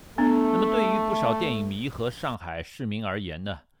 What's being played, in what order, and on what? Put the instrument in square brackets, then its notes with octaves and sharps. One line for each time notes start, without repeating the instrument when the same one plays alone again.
[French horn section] A3 [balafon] B3 D4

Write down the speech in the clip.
那么对于不少电影迷和上海市民而言呢，